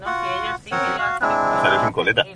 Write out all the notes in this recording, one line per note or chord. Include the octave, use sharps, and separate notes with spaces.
F4 F#4 F#5
C4 A#4 C#5 F#5
F#4 F5
G#3 C4 D4 E4